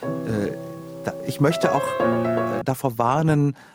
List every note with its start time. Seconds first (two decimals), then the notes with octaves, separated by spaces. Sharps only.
0.02 C3 E3 C#5
1.50 E5
1.63 C#5
1.75 C5
1.87 C5
2.00 A#2 F3 C#5
2.12 C#5
2.25 E5
2.37 C#5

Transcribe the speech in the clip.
äh, da, ich möchte auch äh, davor warnen,